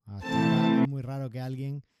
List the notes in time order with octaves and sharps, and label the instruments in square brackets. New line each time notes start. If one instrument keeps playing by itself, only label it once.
[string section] C3 E3 A3 C4 A5